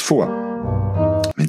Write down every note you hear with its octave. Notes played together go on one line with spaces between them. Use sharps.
G3 A#3
B1 G2
E2 D#4